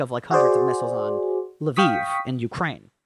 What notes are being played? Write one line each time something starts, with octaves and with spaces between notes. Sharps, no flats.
F#4 G#4 C5 D5
F5 G5 C#6 D#6 B6